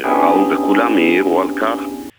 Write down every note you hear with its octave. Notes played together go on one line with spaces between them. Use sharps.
B3 C#4 D4 E4 G4 G#4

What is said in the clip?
ראו וכולם העירו על כך